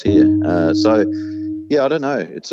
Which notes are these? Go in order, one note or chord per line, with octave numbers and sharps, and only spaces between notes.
G2 D#4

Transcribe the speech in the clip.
here. Uh, so yeah, I don't know. It's